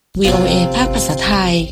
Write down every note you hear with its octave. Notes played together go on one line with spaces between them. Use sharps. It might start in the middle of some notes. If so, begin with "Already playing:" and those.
C3 C4 F4